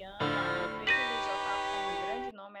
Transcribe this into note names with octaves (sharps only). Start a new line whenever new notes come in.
A2 D3 F3 F6
D#4 G4 B4 C#5 A#6 B6 D#7 F#7